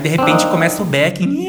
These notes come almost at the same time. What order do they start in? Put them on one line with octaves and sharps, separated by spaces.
C4 D4 A#3 D#4